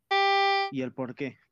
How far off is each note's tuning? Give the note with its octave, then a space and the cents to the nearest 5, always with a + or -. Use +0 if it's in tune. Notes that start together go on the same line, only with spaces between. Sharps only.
G4 +10